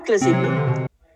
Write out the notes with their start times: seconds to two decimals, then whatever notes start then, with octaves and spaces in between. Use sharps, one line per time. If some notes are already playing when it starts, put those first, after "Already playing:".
0.21 C3 C4
0.33 F#3
0.44 E3
0.56 D3
0.67 B2